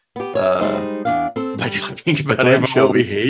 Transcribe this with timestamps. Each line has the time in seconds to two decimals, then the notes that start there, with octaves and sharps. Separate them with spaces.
0.16 B3 G4
0.35 C#5
0.59 G3 G#3 D#4 C5
1.05 E2 D4 F5
1.36 C4 A4
1.61 G3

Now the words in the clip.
uh by talking about Talking about what we anchovies.